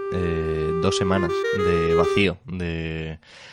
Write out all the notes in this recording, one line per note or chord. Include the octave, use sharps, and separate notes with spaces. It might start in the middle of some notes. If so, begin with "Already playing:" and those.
Already playing: G4
G4
F4
G4
A#4
G#4
G#4
G#4
G4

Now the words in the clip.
eh dos semanas de vacío, de,